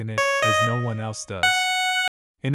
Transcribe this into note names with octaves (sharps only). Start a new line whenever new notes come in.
C#5
D#5
F#5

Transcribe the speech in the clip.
in it as no one else does. In